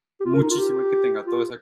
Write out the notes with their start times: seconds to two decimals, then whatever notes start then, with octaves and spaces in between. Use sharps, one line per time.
0.20 G4
0.25 F4
0.34 A#4
0.42 D#4
0.50 F4
0.58 G4
1.27 F4